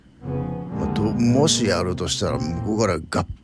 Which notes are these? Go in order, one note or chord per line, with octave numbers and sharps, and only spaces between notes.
F1 F2 C#3 F3 B3
C2 F2 D3 G3 G#3 A#3
A#2 G#3 A#3 B3
C3
A#1 C3 A#3 C4
A2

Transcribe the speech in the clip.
まあ、どもしやるとしたら向こうからがっ